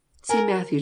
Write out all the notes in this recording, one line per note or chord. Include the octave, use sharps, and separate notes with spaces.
A#4 G#5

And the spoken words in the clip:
(See Matt. xi.